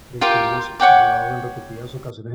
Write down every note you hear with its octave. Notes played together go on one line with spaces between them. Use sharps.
F4 G4 A#4 G5
C#5 F#5 G5 D6